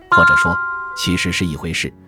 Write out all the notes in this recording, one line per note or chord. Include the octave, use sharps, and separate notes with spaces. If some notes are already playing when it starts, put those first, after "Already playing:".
C6 F6